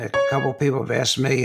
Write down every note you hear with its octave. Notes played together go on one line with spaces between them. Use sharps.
C#5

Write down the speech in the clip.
a couple people have asked me